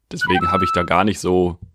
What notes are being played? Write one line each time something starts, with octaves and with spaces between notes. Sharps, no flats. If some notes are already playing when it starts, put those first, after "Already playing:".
F#6
B5
G5
E6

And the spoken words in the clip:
Deswegen habe ich da gar nicht so,